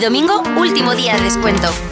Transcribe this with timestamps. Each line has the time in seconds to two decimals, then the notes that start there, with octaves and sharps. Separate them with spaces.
0.08 G4
0.21 F4
0.34 E4
0.46 A#3 D4
0.69 G4
0.79 F3
0.90 A4
1.12 A#3 A4
1.34 G4
1.46 F3